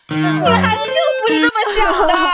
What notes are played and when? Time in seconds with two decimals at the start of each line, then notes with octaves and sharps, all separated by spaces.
0.11 D#3
0.46 F#2
0.72 A4
0.88 C5
1.29 D#4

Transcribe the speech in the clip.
就是女孩子就不是这么想的，